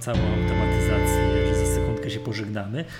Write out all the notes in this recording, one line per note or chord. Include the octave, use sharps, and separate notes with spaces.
A#1 F2 F3 D4 A4 C5